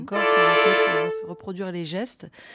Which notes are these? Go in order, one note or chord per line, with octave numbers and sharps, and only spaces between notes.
E4 F4 A4 D5